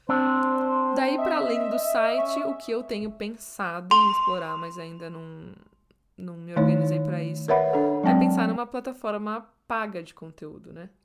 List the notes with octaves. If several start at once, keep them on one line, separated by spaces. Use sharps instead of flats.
C4 D4 C5
D#5 E5
C#4
C6
D#3 A3 D#4 E4 C#5
A#4 B4 C#5 E5 F#5 B5
D4 A4
F#3 G#3 C4 G5